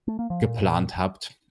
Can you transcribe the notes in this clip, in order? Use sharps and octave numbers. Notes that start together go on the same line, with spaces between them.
A3
A#3
F3
A#2